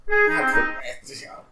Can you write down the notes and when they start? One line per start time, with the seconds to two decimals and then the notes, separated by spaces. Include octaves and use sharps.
0.09 G#4
0.27 D#4
0.40 C4
0.52 D#4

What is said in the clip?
Hát, hogy,